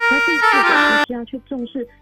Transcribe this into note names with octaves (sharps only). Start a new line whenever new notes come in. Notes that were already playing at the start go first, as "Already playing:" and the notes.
Already playing: A#4
A4
G4
F4
D4